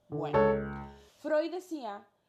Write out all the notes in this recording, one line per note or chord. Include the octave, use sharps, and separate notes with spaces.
D3
C#2 A4 C#5